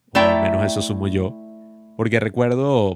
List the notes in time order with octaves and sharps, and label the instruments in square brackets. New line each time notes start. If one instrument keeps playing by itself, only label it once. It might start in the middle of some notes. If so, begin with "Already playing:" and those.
[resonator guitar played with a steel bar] A3 E4 D5 E5 G5 A#5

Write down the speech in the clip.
o al menos eso sumo yo, porque recuerdo